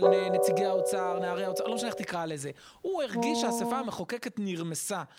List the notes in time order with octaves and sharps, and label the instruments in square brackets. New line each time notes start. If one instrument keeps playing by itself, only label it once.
[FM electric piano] G4 B4 C#5 D5 F#5
[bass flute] A#3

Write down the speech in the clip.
נציגי האוצר, נערי האוצר, לא משנה איך תקרא לזה. הוא הרגיש שהאספה המחוקקת נרמסה,